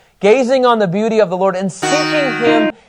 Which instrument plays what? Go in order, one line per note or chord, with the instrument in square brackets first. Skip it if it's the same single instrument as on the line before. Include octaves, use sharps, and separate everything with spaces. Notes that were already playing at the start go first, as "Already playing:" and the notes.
[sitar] D#3 F#4
[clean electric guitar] D#4 F4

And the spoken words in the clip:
gazing on the beauty of the Lord and seeking him